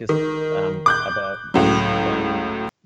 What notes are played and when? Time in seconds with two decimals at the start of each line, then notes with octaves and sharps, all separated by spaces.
0.09 D#3
0.86 D6 F#6 G6
1.54 C#2 A2 F#3